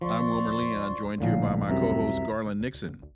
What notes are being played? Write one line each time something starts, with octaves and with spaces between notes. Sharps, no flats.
F3 D5 C6 C#6
A#1 A2 D3 F5
C2 F#2 C3 E5 A#5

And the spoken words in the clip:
I'm Wilmer Leon, joined here by my co host, Garland Nixon.